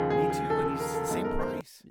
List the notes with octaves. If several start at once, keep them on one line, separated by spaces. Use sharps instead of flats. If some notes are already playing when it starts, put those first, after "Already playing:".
Already playing: D#2 C#3 F3 G#4
G#4
G#4
A4
A4
A#4
A4
F#2 D#3 G#3 B3 A4
A#4
C5